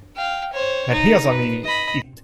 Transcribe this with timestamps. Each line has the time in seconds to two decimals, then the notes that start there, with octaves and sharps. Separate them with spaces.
0.16 F5 G5
0.53 C5 C#5
0.91 D#4
1.29 B4
1.64 D#5 B5